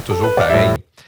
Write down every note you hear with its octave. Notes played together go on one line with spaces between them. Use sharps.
A4
B4
D5
A2 G3 E5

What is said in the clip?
toujours pareil.